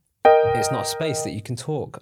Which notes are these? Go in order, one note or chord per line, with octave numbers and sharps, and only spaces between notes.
A#4 D#5 G5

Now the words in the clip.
it's not a space that you can talk.